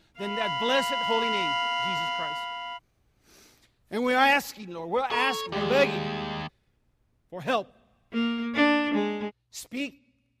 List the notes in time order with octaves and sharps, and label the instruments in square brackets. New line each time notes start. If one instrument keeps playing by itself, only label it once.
[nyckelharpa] F5 B5
[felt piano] A4 A#5 [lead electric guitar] C#5
[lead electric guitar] D#2 [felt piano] G3 G#3
[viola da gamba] A#3
D4
G#3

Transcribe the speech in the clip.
than that blessed holy name, Jesus Christ. And we're asking, Lord, we're asking, we're begging for help. Speak